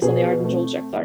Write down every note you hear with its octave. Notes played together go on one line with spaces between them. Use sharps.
B2 G#4
A3 C4